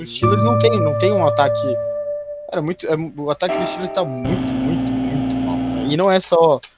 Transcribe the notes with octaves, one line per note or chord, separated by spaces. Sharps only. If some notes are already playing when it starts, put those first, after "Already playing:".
A2 D5 D6
D#4 G4 E5
A#1 C3 C4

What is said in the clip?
Os Steelers não tem, não tem um ataque. Era muito, é, o ataque dos Steelers tá muito, muito, muito mal. Né? E não é só,